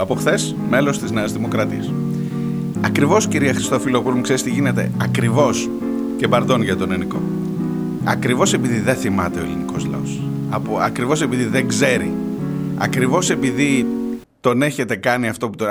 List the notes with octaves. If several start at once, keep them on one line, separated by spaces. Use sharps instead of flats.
D#3 G#3 B3 D#4 G#4
D#3 G#3 B3 D#4 G#4
A2 E3 G#3 C4 F4
A2 E3 G#3 C4 F4
D3 F#3 A#3
D3 F#3 A#3
G#2 F3 G#3 C4 F4
G#2 F3 G#3 C4 F4
A3 D4 G4 C5 D#5
A3 D4 G4 C5 D#5
B2 F#3 A3
B2 F#3 A3
A#3 C#4 F4 A4 C5
A#3 C#4 F4 A4 C5
D3 G3 B3 D#4 F#4
D3 G3 B3 D#4 F#4
E3 G3 B3 D#4 F#4
E3 G3 B3 D#4 F#4
C3 F3 G#3 B3 D#4
C3 F3 G#3 B3 D#4
G3 C4 F4
G3 C4 F4
C#3 E3 G#3
C#3 E3 G#3
E3 A3 C#4
E3 A3 C#4
F3 G#3 C4 E4 G#4
F3 G#3 C4 E4 G#4
D3 F#3 A3 C#4
D3 F#3 A3 C#4
A#3 C#4 F#4 A#4
A#3 C#4 F#4 A#4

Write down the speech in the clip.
Από χθες, μέλος της Νέας Δημοκρατίας. Ακριβώς, κυρία Χριστοφιλόπουλου, μου ξέρεις τι γίνεται; Ακριβώς. Και μπαρδόν για τον ελληνικό. Ακριβώς επειδή δεν θυμάται ο ελληνικός λαός. Ακριβώς επειδή δεν ξέρει. Ακριβώς επειδή τον έχετε κάνει αυτό που τον.